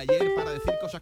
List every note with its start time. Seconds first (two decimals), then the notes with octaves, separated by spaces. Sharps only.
0.09 C5
0.20 G4
0.38 A4
0.68 D#5